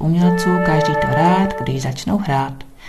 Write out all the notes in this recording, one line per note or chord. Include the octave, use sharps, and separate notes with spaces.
A4 D5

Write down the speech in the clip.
umělců, každý to rád, když začnou hrát.